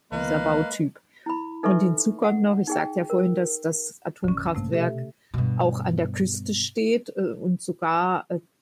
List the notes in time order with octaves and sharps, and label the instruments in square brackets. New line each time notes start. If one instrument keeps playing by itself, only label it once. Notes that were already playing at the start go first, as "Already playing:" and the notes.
[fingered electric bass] C#2 E3 B3 [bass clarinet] G#3 [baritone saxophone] A#3 [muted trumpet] B4
[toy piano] E4 B5
D#4 A4 B4 E5 C#6
F#5
D#4 G#4 G5
A#4
[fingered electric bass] E1 A1 F2 [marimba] D3 C#4
[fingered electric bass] A1 G2 A#3 [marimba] C3 A3
[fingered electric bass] B2 [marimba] G4 A4 E5
[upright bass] G2 B2